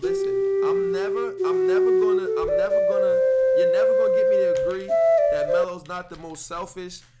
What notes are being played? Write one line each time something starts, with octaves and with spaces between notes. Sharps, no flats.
F#4
G4
F#4
A4
D5
D5
C5
E5
D5
C5